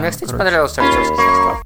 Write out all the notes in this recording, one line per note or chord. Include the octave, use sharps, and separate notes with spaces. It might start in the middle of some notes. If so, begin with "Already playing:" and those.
D#2 C#4 F4 B5
F#2 A#3 C#6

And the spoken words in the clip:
Мне, кстати, короче. понравился актерский состав.